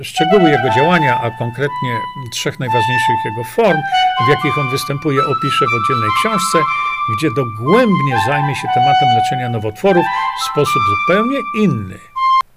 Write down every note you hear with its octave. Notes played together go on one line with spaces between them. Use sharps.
F#5
E5
F#5
G5
A5
B5
A5
G5
F#5
C6
D6
E6
E6
D6
E6
C6
D6
E6
C6
D6
C6
C6
G5
A5
G5
B5
F#5
G5
A5
B5
C6
E6
D6
C6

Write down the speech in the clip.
szczegóły jego działania, a konkretnie trzech najważniejszych jego form, w jakich on występuje, opiszę w oddzielnej książce, gdzie dogłębnie zajmie się tematem leczenia nowotworów w sposób zupełnie inny